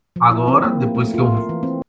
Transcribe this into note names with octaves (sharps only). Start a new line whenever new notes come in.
F3
E4
C4
A#3
A3
F4
A#4
E3
C4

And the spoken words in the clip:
agora, depois que eu